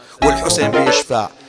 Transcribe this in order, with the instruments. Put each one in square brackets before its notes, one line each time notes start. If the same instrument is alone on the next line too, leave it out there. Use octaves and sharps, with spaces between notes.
[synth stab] A1 C#4 E5 G#5 E6 A#6
A2 F3
A2 G#3 C#4
C4 F4 A#4 D#5 F5
D4 A4 B4 C#5 D5